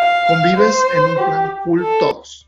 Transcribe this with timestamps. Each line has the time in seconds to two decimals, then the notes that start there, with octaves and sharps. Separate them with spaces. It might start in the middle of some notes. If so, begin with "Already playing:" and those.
Already playing: F5
0.56 C5
1.19 G4
1.81 A4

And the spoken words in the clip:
convives en un plan cool todos.